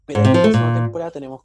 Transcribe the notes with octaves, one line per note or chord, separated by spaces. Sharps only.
G#2
C3
F3
A3
A#2